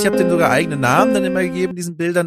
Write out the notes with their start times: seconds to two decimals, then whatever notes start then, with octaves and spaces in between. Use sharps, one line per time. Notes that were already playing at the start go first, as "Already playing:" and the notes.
Already playing: G#3
0.13 C4
0.98 C4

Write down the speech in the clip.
Ich habe denen sogar eigene Namen dann immer gegeben, diesen Bildern.